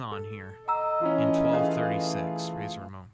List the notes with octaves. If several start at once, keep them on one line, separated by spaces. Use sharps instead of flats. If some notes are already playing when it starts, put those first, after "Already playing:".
A4
D#5 F#5 A#5 E6
E3 A3 C#4 E4 F4
C#4 F4 G#4 F5